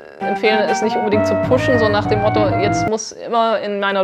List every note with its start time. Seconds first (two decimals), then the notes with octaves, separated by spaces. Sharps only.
0.21 G3 G5
0.44 G5
0.51 A#3
0.68 G5
0.82 A#3
0.90 F#5
1.13 G2 E5
1.43 A1
1.50 E5
1.58 D#5
1.74 G2
2.04 A#1 F#5
2.16 G5
2.27 F#5
2.35 G#2
2.50 F5
2.66 E3